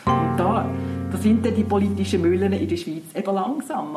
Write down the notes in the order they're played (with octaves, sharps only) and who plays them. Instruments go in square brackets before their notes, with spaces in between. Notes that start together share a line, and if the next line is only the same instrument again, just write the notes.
[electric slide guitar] F#2 F#4 A4 [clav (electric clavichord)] C3 [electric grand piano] A#3 C4 [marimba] G5 C6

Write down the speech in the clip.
Und da da sind dann die politischen Mühlen in der Schweiz eben langsam.